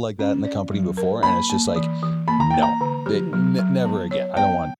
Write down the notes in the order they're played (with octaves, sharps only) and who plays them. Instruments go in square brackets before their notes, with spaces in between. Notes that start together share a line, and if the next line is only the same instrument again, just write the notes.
[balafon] C#4
D5
F#3
A#4
[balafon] A#3 [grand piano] B5
[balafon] A#3
E3
E3
[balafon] A#3 [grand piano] B5
[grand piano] A#5
[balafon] A#3 [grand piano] G5
[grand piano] A#5
[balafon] D3
G4
F#3
F#3
B3
C#5
[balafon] B3 [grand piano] G5